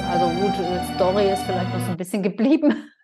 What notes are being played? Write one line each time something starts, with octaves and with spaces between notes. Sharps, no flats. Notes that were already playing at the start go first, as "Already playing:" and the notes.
Already playing: C#2 B2 F#3 A#3 G5
E2 B2 A#3 D4 F#5
A#2 F#3 B3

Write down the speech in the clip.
Also gut, Story ist vielleicht noch so ein bisschen geblieben.